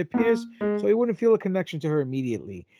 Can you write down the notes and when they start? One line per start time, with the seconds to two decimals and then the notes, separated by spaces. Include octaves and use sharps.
0.14 B3
0.18 A#3
0.61 G#3